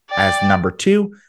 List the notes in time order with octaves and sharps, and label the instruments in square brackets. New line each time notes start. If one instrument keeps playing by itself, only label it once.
[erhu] D5 [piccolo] G5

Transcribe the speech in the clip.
as number two.